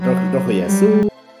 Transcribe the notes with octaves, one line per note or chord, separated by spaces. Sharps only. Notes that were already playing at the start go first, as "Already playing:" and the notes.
Already playing: F#3
G3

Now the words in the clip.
Rojo, y Azul,